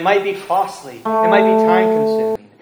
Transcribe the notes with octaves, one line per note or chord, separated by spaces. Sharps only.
A3